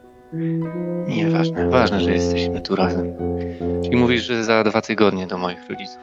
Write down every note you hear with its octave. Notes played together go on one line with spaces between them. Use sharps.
E3
F3
E3
F2
F2
F2
F2
F2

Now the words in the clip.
Nieważne. Ważne, że jesteśmy tu razem. Czyli mówisz, że za dwa tygodnie do moich rodziców.